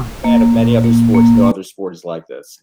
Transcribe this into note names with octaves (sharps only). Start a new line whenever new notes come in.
A#3
A#2
A#3
A#3